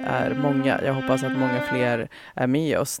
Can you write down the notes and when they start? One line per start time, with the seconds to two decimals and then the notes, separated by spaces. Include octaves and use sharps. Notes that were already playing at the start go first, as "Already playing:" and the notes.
Already playing: C4
0.85 C4
1.37 D4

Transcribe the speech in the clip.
är många. Jag hoppas att många fler är med oss.